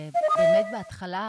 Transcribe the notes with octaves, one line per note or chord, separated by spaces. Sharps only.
F5
D#5
D#6
E5